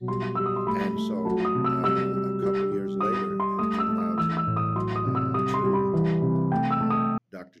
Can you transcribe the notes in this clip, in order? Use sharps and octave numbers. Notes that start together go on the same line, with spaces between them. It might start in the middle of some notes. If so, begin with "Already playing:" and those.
Already playing: B2 F#3
G3 C6
G3 E6
D#6
C6
A3 B5
A3
F#3 A5
D#6
C3
E6
G3 E6
G3
G3
G3
G3 D#6
G3
C6
A3 D#6
E6
A3
D#6
E3 E6
E6
A2
D#6
F#3 C6
D#6
C3
E6
G3 D#6
C6
G3
B5
E3
C3
A3 G5
E6
A3
D#6